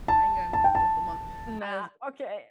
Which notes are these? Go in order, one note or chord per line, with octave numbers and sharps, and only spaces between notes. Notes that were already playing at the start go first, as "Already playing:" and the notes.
A5
A5
G5
A5